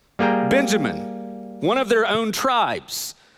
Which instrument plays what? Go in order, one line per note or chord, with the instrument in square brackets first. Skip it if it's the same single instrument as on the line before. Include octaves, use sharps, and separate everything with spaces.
[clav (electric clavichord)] G3 A#3 G#4 G5 A#5